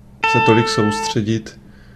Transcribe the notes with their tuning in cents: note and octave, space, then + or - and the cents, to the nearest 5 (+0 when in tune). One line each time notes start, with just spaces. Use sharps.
A4 +15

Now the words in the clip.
se tolik soustředit